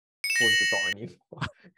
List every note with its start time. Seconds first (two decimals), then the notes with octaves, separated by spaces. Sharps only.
0.24 C#7
0.30 E7
0.36 A#6
0.41 F#7